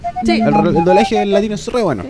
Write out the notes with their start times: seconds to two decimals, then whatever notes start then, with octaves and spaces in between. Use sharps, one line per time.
0.04 F5
0.16 F#5
0.28 F5
0.40 F5
0.52 G#5
0.75 G#5
0.88 G#5
1.00 G5
1.15 F#5
1.32 E5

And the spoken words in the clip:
Sí, El, el doblaje en latino es re bueno.